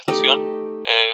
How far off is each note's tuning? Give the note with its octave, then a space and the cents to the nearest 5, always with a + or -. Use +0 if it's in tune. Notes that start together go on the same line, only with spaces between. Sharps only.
A3 +0 D#4 +0 G4 +0